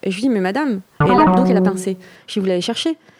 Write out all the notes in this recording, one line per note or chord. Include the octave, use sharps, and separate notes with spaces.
D3
B3
D#4
F#3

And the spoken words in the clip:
Et je lui dis mais madame, et elle a, donc elle a pincé. Je lui dis vous l'avez cherché.